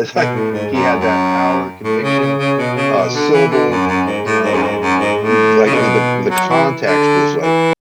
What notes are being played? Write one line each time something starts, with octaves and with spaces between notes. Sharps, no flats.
B2
A2
G#2
F#2
F#2
A2
C#3
C#3
C#3
B2
C#3
B2
D3
E3
D3
F#2
F#2
G#2
A2
G#2
F#2
G#2
F#2
G#2
A2
C#3
B2
F#3
E3
D3
E3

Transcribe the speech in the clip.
was like, he had that power, conviction, uh, syllable, you know, like the, the context was like